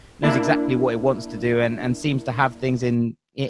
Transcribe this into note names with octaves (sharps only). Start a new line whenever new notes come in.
A#3 D4 E4